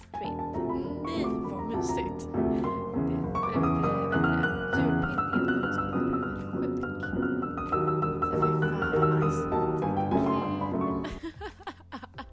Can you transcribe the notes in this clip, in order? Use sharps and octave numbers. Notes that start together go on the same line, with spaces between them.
G#5
E1 A5
A5
D2 C3 F3 A3 A#5
B5
E1
C#6
D2 C3 F3 A3
D6
E1 B5
B5
A#5
D2 C3 F3 A3 A5
A#5
E1
D2 C3 F3 A3
F#1 C6
E2 C#3 E3
F#1
C#6
D6
E2 C#3 E3
D#6
F#1 D#6
E2 C#3 E3 F#6
F6
F#1 F#6
E2 C#3 E3 F#6
G1 F6
E6
F2 C#3 F#3 B3 F6
F#6
G1 F6
E6
F2 C#3 F#3 B3 D#6
E6
G1 F6
F2 C#3 F#3 B3
G1 F6
F#6
F2 C#3 F#3 B3
F6
E1 E6
D#6
D#2 D#3 F#3 A#3 E6
E6
E1 E6
E6
D#2 D#3 F#3 A#3
E6
E1 F#6
F6
D#2 D#3 F#3 A#3
E6
E1 D#6
D#2 D#3 F#3 A#3 A5
G1 G#5
G5
F#2 C#3 F#3 A3 G#5
C6
G1 C6
B5
F#2 C#3 F#3 A3
C#6